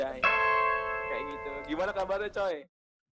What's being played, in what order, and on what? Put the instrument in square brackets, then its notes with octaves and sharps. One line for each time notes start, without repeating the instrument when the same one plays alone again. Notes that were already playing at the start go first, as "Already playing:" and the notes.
[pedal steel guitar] A4 C5 C#5 E5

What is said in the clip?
Dai. Kayak gitu. Gimana kabarnya, coy?